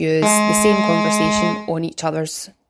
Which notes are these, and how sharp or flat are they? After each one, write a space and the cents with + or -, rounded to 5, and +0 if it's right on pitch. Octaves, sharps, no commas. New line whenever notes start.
G#3 +25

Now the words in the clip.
use the same conversation on each other's